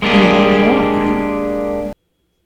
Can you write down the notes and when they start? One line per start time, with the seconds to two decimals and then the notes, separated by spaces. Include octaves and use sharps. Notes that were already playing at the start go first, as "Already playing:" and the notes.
0.02 G#3 A#3 D4 G4 G#4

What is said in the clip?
Anything they want.